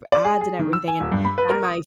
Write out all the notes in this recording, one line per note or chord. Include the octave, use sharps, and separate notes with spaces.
D5
G#4
G#4
D#3
E6
G#5
D#1
G2
B5
B4
A#4
D#6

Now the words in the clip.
ads and everything and exactly. in my